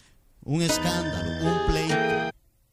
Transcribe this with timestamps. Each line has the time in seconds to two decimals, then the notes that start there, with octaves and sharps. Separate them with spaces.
0.69 E2 D#4 B4 G6 A6
1.44 G4 G#4
1.89 E3 A#3 G#4 A4 G5 D#6